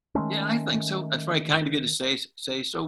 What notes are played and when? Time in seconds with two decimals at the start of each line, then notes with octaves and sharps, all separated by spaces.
0.15 D#3 G#3 A3 C#4